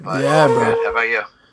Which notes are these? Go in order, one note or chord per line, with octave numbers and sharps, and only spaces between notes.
B4
C#6
C5
A#5
A#4